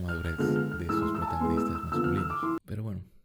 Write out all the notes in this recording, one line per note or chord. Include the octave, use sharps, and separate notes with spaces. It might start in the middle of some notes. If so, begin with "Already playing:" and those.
F6
F6
D3 F3 G#3 B3 F6
F6
F6
A2 E3 G#3 E6
C6
E6
A5
G#5
A2 G#3 B3 C6
E6
E6
D3 F3 B3 E6
F6
E6
D6
E3 C6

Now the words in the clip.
madurez de esos protagonistas masculinos. Pero bueno,